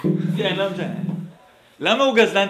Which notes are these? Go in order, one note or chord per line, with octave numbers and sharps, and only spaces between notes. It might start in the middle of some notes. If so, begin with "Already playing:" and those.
D#3 F3 G3